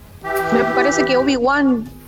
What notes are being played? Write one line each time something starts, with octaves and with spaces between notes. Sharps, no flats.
E3 G4